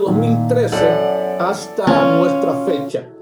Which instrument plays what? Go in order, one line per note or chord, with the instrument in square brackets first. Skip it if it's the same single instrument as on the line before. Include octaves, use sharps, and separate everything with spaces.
[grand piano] A#2 D#3
[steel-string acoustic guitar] F#2 F#5 [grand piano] A4 D5
[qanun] C#4 [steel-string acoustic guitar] F4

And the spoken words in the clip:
2013 hasta nuestra fecha.